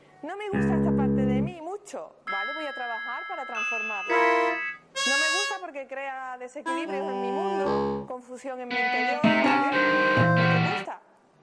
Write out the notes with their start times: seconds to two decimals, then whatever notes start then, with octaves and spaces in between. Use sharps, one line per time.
0.53 C#2
2.27 E6 G#6 C7
3.55 D#6 F#6 E7
4.09 E4 F4 A#4 G#6 B6 C#7
4.96 C#5
6.66 E4
6.87 G3
7.65 C#2
8.71 B3
9.24 C3 A3 D#4 E5
9.44 C#4 D4 C#5 A5
9.72 G2 D#3 C5
10.17 A#2 E3
10.37 G3 F#4